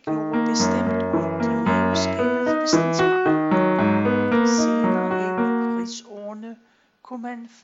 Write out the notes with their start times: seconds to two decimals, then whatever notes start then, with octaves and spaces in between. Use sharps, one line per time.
0.07 D#3
0.33 A#3
0.60 F#2
0.87 F#2
1.13 E3
1.40 A#3
1.66 F#2
1.93 E4
2.19 B3
2.46 D#4
2.73 E3
2.99 F#4
3.26 D#3
3.51 F#3
3.79 G#2
4.05 B3
4.32 A#3
4.58 D#4
4.84 F#3
5.11 F#4
5.38 A#3